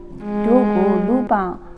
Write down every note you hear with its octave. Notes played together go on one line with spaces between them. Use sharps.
G#3